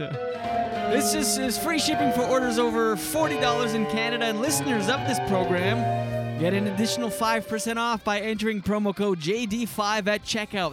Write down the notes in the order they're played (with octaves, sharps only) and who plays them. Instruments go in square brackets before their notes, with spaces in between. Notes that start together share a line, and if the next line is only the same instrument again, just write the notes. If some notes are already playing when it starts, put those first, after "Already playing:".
Already playing: [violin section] E5
[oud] B3
A#3
C4
A#3
A3
[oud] G#3 [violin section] F5
[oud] G3
F3
D#3
E3
D#3
[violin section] G5
F#5
[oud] C#3
D3
[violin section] G5
[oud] C#3 [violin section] G#5
[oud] D3
C#3
[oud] C3 [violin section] F#5
[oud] B2
C3
[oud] B2 [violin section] F5
[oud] C3
A#2
[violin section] D#5
[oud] B2 [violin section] D5
[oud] C3